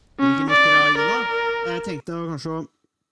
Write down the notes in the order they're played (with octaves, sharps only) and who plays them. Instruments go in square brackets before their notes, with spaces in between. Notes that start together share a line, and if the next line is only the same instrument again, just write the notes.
[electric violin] C#4
D5
A#4